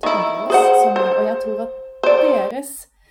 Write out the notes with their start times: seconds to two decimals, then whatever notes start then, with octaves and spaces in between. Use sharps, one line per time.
0.03 D#3 E4
0.50 G#4 C5 F#5
0.96 C5
2.03 C5 D5